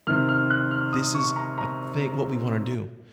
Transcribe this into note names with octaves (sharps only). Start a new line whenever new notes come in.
C3 D#3 F6
F6
F#6
F6
D#6
C#6
A#5
A#5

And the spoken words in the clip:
This is a thing, what we want to do.